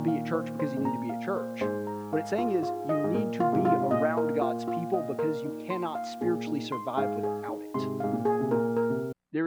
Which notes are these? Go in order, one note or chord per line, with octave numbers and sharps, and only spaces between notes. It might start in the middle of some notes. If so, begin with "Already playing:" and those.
Already playing: A#2 D#3 A#5
F5
C5
C5
G#2
A#2 A#5
F5
C5
G#2 C5
A#5
F5
F4
F4
D#5
G#2
A#2 A#4
F4
G#2 C3
F4
G#2
A#2 D#5
A#4
F4
F4
D#5
A#4
D#4
C6
F5
A#2 G#4
D#4
C6
G#2 F5
G#4
D#4
G#2 C3 C6
G#2 F5
A#2
G#4
C3
A#2 A#4
A#4
C3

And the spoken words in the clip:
be at church because you need to be at church. What it's saying is you need to be around God's people because you cannot spiritually survive without it. There